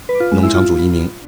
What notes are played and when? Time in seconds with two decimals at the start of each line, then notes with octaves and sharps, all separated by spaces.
0.09 B4
0.20 F4
0.32 G#3
0.43 E4
0.54 F4